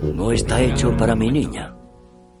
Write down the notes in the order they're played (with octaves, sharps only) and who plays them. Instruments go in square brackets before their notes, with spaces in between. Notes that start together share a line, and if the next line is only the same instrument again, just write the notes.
[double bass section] F#1 F2 C#3 F3 A#3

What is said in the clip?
No está hecho para mi niña.